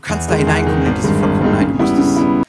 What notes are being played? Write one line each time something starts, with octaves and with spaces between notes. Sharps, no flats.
E2
D#3 G#3
E2
D#3 G#3
G#1
G2 D#3 G#3
G#1
G2 D#3 G#3
C#3
G3 B3 E4
C#3
G3 B3 E4